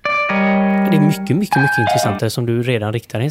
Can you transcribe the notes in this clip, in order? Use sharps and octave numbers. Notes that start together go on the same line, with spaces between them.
D5
G3 A#4 C#5 D#5
G#5 G6
D#5 F5 F#5
G3 A3 D4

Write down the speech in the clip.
Det är mycket, mycket, mycket intressantare som du redan riktar in.